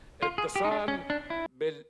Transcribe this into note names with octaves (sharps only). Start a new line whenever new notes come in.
F4
G#4
G4
D#4
D4
C#4
D4
E4